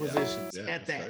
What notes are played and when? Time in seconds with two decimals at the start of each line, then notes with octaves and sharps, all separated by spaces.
0.16 F#3 E4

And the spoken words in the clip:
positions Yeah, at that.